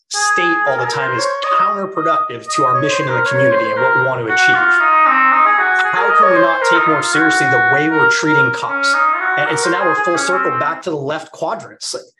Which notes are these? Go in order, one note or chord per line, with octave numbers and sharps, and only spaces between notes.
G#4
A#4
G#4
A#4
C5
C#5
D#5
D#5
D#5
C#5
C5
A#4
C#5
C5
A#4
F#4
F4
D#4
C4
D#4
G#4
F#4
G#4
A#4
D#5
C#5
C5
A#4
D#4
F4
F#4
A#4
A#4
C#4
D#4
F4
F#4
A#4
C5
G#4
G#4
C#4
C#4
C4
C4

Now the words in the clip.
state all the time is counterproductive to our mission in the community and what we want to achieve. How can we not take more seriously the way we're treating cops? And, and so now we're full circle back to the left quadrants.